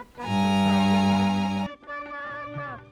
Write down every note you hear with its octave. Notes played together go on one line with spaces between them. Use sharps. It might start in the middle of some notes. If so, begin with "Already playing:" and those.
G2 G#5 A#5